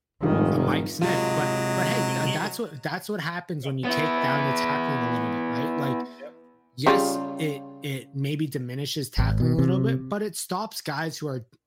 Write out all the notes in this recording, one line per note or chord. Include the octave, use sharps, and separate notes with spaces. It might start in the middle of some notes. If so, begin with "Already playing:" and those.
F1 G#2 D#3 F3 G3 D4
C3 F#3 G#3 F4 D#5
B3 E4
C#3 G3 F4
G#1
B2
C3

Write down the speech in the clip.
Mike a Mike Smith. But but hey, th- that's what that's what happens when you take try. down the tackling a little bit, right? Like, yep. yes, it it maybe diminishes tackling a little bit, but it stops guys who are